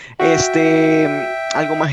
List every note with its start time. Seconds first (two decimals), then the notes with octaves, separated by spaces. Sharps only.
0.20 F#4 E5 G5